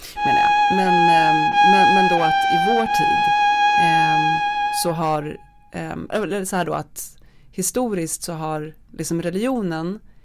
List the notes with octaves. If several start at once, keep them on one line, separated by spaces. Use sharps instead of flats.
G#5
G#5
G#5
G5
G#5